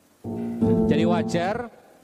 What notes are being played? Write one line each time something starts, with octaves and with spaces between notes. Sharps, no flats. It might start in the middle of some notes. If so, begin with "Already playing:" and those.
A#1
A2 F3 A3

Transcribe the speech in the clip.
Jadi wajar